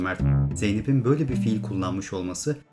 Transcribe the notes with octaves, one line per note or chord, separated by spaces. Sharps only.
C#2
F2
D#3
A#2 G3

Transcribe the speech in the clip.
Mert. Zeynep'in böyle bir fiil kullanmış olması